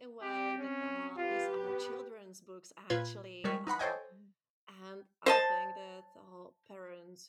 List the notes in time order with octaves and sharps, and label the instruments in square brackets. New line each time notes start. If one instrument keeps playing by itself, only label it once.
[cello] C4 [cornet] G4
[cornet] C#4
[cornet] F4 [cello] G4 B4
[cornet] B3
[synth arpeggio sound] A#2 F4 B4 C6 G#6
G3 G#3 A#4 C#6 B6
D#4 B4 F#5 B5
A4 C5 C#5 D#5 G5 G#5
[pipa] C5 D#5 A5